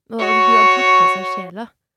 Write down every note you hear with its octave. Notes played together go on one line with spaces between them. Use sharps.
F#4 C#5